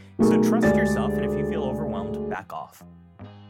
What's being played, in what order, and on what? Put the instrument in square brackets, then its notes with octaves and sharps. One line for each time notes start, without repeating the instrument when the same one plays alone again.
[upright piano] B2 F#3 A3 D#4 G#4 A#4
D2 G#3 G4 G#4 D5 A6